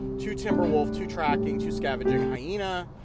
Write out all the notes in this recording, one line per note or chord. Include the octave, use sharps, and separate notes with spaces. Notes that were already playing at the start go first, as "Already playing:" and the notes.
Already playing: C3 G3
A2 G3 D4
A2 G3
C3 A3 G4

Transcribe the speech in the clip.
two Timberwolf, two Tracking, two Scavenging Hyena,